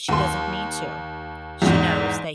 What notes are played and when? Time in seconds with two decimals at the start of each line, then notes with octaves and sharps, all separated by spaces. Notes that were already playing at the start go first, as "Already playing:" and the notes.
0.09 D#2 C6
1.62 E2 G#2